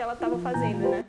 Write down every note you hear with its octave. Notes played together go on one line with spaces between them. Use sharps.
E4 F4
F3
A#2 E3 G#5 A#5 G6
A3 F4
F4 G4 B4 C5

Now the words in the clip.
ela estava fazendo, né?